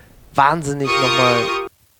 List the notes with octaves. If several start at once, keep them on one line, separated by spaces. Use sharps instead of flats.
F4 G4 A#4 C#6 D#6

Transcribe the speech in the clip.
wahnsinnig nochmal,